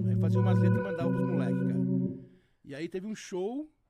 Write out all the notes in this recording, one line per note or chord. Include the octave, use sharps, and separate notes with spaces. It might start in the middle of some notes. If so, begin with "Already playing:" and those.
Already playing: A2 F#3
B4
C3 F#3